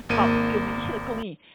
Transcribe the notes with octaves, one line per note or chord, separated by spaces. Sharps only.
G#1 A#3 D#7